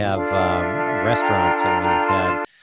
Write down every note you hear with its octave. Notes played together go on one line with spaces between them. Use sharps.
D4 F4 A4 D5 F5
E5
E5
A5
G5 A#5
G5 A#5
G5 A#5
A5 C6
C6